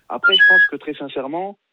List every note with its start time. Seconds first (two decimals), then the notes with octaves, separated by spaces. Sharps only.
0.23 F6
0.31 F#7
0.39 G#6